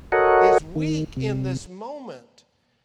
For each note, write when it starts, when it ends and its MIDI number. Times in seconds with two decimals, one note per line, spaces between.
0.12 0.58 66
0.12 0.58 69
0.12 0.58 70
0.12 0.58 73
0.12 0.58 75
0.12 0.58 78
0.76 1.04 51
1.17 1.57 48